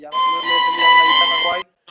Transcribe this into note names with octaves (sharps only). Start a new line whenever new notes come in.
C6
B5
B5
C6